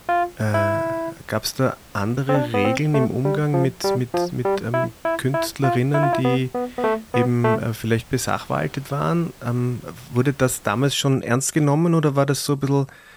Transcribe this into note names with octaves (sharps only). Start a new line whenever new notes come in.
F4
E4
C4
D4
B3
C4
A3
G3
F3
G3
F3
G3
E4
E4
E4
F4
E4
F4
E4
B3
B3
B3
A3
B3
A3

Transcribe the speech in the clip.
äh, gab es da andere Regeln im Umgang mit, mit, mit ähm, Künstlerinnen, die eben äh, vielleicht besachwaltet waren? Ähm, wurde das damals schon ernst genommen oder war das so ein bisschen